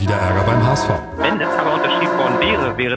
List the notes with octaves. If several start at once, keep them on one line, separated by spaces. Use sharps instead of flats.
G#2 F#3 D#4 E4
A3 C#4 D#4 E4 A#4
F3 F#3 D4 E4 F4
E2